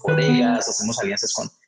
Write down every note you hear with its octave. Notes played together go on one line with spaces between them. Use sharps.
D#3 B4
B3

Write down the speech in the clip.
bodegas, hacemos alianzas con